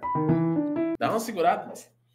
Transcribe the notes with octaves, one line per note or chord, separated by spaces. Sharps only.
B5
D#3
E3
D4
E4